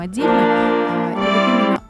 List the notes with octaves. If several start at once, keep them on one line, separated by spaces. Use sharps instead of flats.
F3 A#3 D4
G3 C4 E4 D5